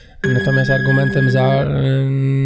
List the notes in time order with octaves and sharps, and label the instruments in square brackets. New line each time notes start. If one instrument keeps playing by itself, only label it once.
[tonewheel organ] G3 [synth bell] G#6